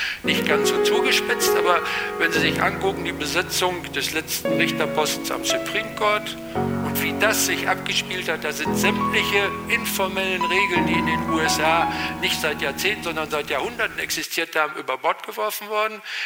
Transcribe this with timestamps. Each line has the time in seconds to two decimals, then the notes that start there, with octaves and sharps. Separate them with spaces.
0.24 G#2 F#3 B3
0.37 A#4
0.51 G#4
0.64 F#4
0.77 G#4
0.94 F#4
1.29 A#4
1.42 F#4
1.48 G#4
1.64 A#4
2.35 E2 C#3 F#3 B3 A#4
4.45 C#3 E3 A#3 C#5
5.50 E5
6.55 F#2 C#3 F#3 A#3 F#5
8.65 E2 B2 G#3 B3 A#5
8.83 B5
9.01 C#6
10.41 B5
10.59 B5
10.76 E2 D#3 F#3 A#3 A#5
10.94 B5
11.11 B5
11.28 C#6
11.46 F#5
11.64 A#5
11.81 G#5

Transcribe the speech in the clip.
Nicht ganz so zugespitzt, aber wenn Sie sich angucken, die Besetzung des letzten Richterpostens am Supreme Court, und wie das sich abgespielt hat, da sind sämtliche informellen Regeln, die in den USA nicht seit Jahrzehnten, sondern seit Jahrhunderten existiert haben, über Bord geworfen worden.